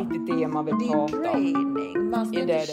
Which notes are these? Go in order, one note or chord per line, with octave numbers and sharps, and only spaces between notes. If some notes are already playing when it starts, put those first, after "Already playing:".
Already playing: A#3
E4
C4 C#6
D#4
A3 C6
D#4
A4
C#4
C#4 D6
A4
F4
A3
F4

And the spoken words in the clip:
riktigt det man vill och det prata är om. draining. Man ska Ja, inte det det.